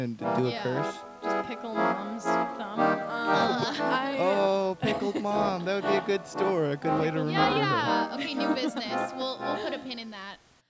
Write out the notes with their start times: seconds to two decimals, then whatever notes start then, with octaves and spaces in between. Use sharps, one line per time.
0.20 E3 G3 A#3
0.72 G3 B3 E4 G#4
1.23 G3 B3 E4 G#4
1.74 F3 A#3 C#4 E4 G#4
2.24 F3 A#3 C#4 E4 G#4
2.76 D#3 G3 A#3 D#4 G4
3.26 D#3 G3 A#3 D#4 G4
3.77 E3 A3 D4
4.28 E3 A3 D4
4.79 D#2 C#3 E3 A3
5.30 D#2 C#3 E3 A3
5.81 C#3 E3 A3 D4 F#4
6.32 C#3 E3 A3 D4 F#4
6.83 D#2 D#3 G#3 C4
7.33 D#2 D#3 G#3 C4
7.85 G3 A#3 D#4
8.35 G3 A#3 D#4
8.87 B2 G#3 C4 F4
9.37 B2 G#3 C4 F4